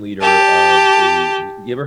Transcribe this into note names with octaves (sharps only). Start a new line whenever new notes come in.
G4 A5